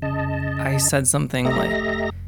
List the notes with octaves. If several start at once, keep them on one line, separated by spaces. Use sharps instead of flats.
C#3 D#5 A5
A3 G4 D#5 E5 A#5 A#6